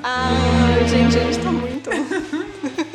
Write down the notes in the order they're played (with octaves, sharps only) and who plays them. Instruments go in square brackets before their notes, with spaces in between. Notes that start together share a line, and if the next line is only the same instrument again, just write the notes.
[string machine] E2 A#3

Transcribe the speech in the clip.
Ah, gente, a gente tá muito...